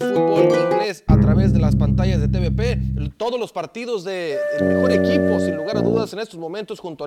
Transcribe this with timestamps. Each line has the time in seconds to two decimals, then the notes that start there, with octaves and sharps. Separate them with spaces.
0.01 B3 B4
0.16 E3
0.36 D#3 F3 A#3
0.50 B4 G5 D6
0.71 G#4
1.09 C2 G#2
4.30 D5
4.61 F#2
5.73 A#1